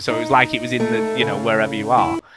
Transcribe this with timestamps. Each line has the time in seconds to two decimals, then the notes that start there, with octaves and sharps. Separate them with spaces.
0.10 D#4
0.80 A3
1.20 C#3
1.97 E4